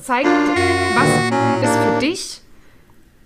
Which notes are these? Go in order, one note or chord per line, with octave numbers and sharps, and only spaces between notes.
F#2 D4 F4
F#2 F#4
D2 G2 A#2 D3 D#3
A2 F#3 C#4
D#2 A#3 D4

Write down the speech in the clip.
zeigt, was ist für dich